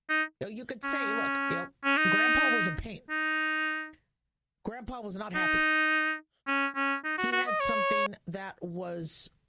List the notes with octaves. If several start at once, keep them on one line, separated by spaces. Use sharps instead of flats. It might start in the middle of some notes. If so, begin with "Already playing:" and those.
D#4
C#4
C#4
D#4
D#4
D#4
C#4
C#4
D#4
F#4
F#4
D#5
C#5